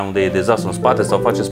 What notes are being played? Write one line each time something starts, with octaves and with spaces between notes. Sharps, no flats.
B2 G3 D5
C5
D5
A2 F3
A4
B4
B2 G3 C5
B4
G4
D4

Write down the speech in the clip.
unde e dezastru în spate, sau faceți